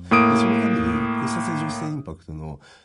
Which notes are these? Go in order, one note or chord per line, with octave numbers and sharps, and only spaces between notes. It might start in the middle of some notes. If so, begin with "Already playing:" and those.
A2 A#3 D#6 D7